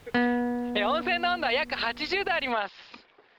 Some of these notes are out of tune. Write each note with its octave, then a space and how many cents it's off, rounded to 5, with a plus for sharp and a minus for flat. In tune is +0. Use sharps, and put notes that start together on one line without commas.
B3 -30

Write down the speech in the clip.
え温泉の温度は約80度あります。